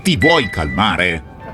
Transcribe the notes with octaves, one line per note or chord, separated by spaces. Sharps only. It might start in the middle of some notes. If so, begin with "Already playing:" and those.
B6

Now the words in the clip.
Ti vuoi calmare?